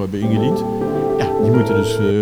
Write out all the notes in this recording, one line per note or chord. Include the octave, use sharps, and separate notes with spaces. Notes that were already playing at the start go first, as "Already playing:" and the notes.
A#2 G3 C4 G4
A4
G4
D3 A3 C4 G4
G4
G4
A4
A2 A3 C4 A4
A#4
A#4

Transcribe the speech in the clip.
hebben ingediend. Ja, die moeten dus